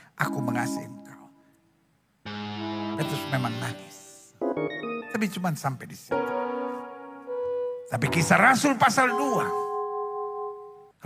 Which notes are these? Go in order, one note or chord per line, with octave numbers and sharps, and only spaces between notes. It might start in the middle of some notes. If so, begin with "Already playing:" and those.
G#3 C#4 E4
G#2
E4
D4 G4
C4 C#4 E4 F4 G#4 B4
D#3 D4 G#4 A#4 C#6
A#6
A#3 D#6
A5
B3 C#4 A#4
B4
F#2 E3
G#4 F#5 G5 C6